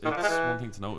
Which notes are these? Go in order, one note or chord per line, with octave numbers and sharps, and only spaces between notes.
D#3
D3
F3
G#3
E3